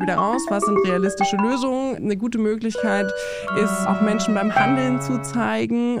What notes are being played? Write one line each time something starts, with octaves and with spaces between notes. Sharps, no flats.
D4
C#6
E4
E5
G#4
G4
A4
D5
G5
B5
B5
B4 D5 F#6
F#3 G3 E5 C#6 F6
C#3 G5 E6 C#7